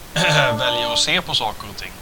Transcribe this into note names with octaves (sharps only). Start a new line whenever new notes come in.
D4
D4